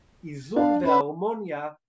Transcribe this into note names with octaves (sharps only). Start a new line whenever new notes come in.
D4 F5 A5
C#4 B4